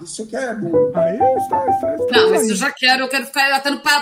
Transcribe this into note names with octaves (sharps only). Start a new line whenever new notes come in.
B4
E5
G5
G5
A5
G5
E5
B4
A4